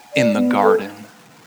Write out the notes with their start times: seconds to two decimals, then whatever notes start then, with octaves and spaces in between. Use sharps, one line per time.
0.13 D5
0.36 B3
0.63 A4